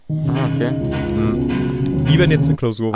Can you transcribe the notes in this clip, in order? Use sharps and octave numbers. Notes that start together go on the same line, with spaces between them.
D#3
C#3
D#4
C#3
D#4
C#2
C#2
C#2
B2
C#3
F#3
F#3
C#3
D#2
C#3
D#2
C#3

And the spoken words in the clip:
Ah, okay. Mhm. Wie wenn jetzt eine Klausur war.